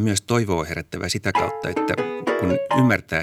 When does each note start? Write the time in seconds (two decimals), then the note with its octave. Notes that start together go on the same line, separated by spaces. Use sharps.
1.35 A4 F5 G#5 B5
1.76 D4 D#4 A4
1.98 B3 G#4 B4
2.27 E4 F#4 G#4 A#4 B4 D5
2.50 C#5
2.71 D5 G#5 A#5 C6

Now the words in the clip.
myös toivoa herättävä sitä kautta, että kun ymmärtää,